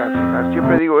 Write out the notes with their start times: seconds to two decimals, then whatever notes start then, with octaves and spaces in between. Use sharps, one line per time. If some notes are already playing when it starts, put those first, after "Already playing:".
Already playing: C4
0.14 F2
0.61 C3 A3